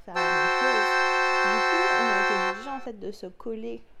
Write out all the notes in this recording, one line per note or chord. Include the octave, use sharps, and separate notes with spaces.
F#4 C5 G5 A5 E6